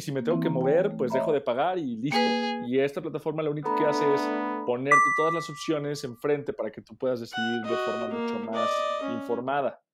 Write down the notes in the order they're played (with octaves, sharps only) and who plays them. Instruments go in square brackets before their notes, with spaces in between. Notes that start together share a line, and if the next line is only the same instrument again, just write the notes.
[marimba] A#3
E3 C4 E4
A#5
C#5 G5
A3
C#5 D#5 E5 A#5 B5
[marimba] A#3 B4 [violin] G#4
[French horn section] A3 D4 [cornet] B3 [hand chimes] A4 A#5 B5
[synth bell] D6 B6
[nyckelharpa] F#5
F#4 D#5
A#3
D5 D#5
C#4